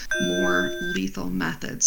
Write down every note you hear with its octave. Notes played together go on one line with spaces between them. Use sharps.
F4 D#5 G6